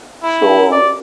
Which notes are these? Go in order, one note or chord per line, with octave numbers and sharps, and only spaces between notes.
E4
D5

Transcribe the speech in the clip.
så